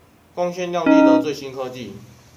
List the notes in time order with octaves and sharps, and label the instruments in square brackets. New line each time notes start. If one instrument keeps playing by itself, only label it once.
[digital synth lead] C#4 [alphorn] D#4